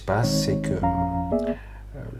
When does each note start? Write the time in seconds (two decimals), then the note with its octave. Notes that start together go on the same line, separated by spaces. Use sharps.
0.23 D#3 G#3 C4 D#4 C#5
0.82 F2 F3 C#4 F5 A#5
1.31 A#3 B3 G#4 D5 E5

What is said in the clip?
passe, c'est que euh,